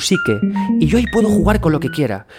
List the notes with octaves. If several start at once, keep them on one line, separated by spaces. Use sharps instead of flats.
F6
G3
A#5
A#3
C#2
A#6
G#3
A#1
E3
F#6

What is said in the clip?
psique. Y yo ahí puedo jugar con lo que quiera.